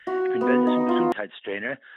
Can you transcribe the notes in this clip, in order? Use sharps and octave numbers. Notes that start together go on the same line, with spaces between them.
F#4
B3
D#4
F4